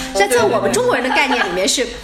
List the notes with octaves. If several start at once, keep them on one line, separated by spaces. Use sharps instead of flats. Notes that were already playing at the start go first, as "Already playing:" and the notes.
Already playing: C4
G3
B2 A3
G3